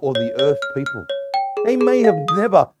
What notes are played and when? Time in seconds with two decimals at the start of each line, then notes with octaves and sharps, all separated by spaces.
0.15 C#5
0.39 C#5
0.62 F6
0.86 F6
1.10 C#5
1.34 G5
1.57 G#4
1.81 G#4
2.04 F5
2.28 D#6